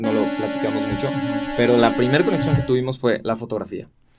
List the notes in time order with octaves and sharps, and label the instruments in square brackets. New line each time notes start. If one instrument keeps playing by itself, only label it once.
[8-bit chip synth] C#4 D4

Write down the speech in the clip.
no lo platicamos mucho, pero la primera conexión que tuvimos fue la fotografía.